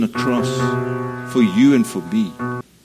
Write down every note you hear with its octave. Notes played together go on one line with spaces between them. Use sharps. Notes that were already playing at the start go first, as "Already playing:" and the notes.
B2
C3
B2
B2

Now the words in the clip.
the cross for you and for me.